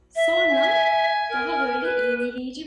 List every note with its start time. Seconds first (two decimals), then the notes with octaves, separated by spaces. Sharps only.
0.15 E5
0.52 G#5
1.29 A#4
1.81 B4